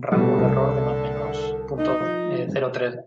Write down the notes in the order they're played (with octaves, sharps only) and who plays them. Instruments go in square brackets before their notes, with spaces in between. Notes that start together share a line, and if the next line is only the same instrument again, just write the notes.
[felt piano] B2 G3 [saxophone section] D3 A4
[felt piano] C2
[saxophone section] D#4